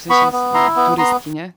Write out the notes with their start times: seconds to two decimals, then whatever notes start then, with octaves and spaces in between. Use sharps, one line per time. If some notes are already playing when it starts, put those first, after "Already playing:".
0.10 B3 B5 C#6
0.32 B3
0.54 E4 A#5 C6
0.76 B3
0.98 B3 A#5 C6